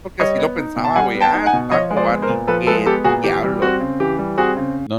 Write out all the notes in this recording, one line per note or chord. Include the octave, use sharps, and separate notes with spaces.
G3 C#5 D#5
B3
D#4
B2
A5
G3 F#5 G#5
B3
G5 A5
D#4
F#5 G#5
B2
F3 C#5 D#5
G#3
C5 D5
B3
A#4 C5
A#2
F3 A4 B4
G#3 A4 B4
B3 G4 A4
A#2 F#4 G#4
E3 G4
G3
C4 F#4
C#3
E3 G4
G3
C4 F#4 G#4
C#3